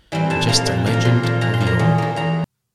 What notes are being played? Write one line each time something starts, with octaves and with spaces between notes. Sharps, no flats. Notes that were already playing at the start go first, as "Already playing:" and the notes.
E3 G3 C4
A#2 A5
F3 A#3 A#5
A#2
F3 A#3
A#5
A#2 C6
F3 A#3
A#2 A#5
C6
F3 A#3
A#5
E2
E3 A#3
E2 A#5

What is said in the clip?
and just a legend of yore.